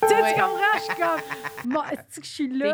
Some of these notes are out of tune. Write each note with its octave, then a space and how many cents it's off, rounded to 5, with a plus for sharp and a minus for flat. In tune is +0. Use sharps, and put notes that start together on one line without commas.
A4 +0 G5 +25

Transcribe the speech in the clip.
Tu sais, Ouais. tu comprends? Je suis comme, Bon, est-ce que je suis là?